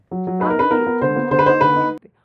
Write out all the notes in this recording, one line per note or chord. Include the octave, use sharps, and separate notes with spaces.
F#3
F#3
D#4 B4
A#4
D#4 B4
B3 A#4
B3
D3 C5
B3
D3 C5
B4
D#4 C5
D3 B4
D#4